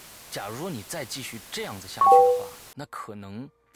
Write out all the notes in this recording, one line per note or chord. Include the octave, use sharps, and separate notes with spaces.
C#6
G5
B4